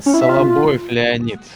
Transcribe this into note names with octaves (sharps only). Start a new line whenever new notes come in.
C#4
E4
E5
F4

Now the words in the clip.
Солобоев Леонид.